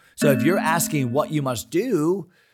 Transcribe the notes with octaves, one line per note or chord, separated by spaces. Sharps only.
A3 C4 D#5 F#6 A6 E7